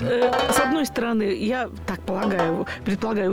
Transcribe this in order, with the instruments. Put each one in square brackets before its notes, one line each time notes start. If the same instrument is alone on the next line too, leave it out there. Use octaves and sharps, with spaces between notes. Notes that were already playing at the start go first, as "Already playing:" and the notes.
[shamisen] B3
C4
C#4
C#4
C4
C#4
C4